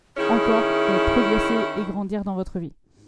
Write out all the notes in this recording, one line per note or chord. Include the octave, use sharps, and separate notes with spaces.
D#3 C#4 E4 G#4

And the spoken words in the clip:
encore euh, progresser et grandir dans votre vie.